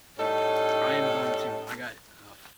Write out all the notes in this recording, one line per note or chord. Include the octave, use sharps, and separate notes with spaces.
A2 G3 C#4 D#4 A4